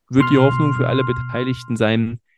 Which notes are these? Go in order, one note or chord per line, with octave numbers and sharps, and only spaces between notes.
B2 C6 F6